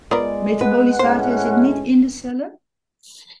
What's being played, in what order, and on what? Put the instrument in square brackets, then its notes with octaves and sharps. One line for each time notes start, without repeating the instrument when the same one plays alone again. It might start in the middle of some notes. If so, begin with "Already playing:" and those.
[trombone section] G#3 [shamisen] B3 F4 A#4 [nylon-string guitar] D5
[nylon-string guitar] B4 [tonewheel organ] F#5
[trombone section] A2 G#3 C#4 [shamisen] C5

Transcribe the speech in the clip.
metabolisch water zit niet in de cellen.